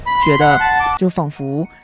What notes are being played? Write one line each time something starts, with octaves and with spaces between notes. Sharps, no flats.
B5
C6
F#5
A5
D6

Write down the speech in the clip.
觉得就仿佛。